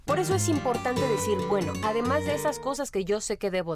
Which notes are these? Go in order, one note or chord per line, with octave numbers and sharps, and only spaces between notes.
D#3 G3
G#2 F4
D#3 G3
F#2 G4
D3 G3 B4
F#2
D3 G3
F#2 B4
C#5
D3 G3 C5
F#2 A#4
D3 G3
D#2